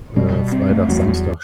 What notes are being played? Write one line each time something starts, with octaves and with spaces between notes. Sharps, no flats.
B2 G3
B2
C4
A3
E2 F#3
E2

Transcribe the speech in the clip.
äh, Freitag, Samstag